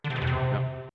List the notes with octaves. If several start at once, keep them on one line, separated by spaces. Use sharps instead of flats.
D3
C3
B2
E2
C3